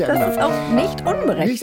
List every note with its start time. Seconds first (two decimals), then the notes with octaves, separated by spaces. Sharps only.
0.15 F5
0.20 A#3 E5
0.37 E5
0.48 D3 D#5
0.71 D#5
0.77 D2 E5
1.05 F#3 D#5
1.13 D5
1.21 D#5